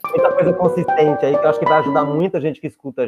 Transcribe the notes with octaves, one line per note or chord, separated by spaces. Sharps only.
D6
C5
C#5
F#4
B4
G5
D5
D5
A#4
B5
C#4
D5